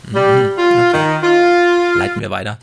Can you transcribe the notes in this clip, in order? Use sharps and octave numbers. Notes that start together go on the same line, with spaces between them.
G3
F4
D#3
F4